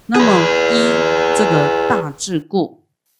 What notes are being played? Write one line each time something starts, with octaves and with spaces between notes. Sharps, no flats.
G#4 B4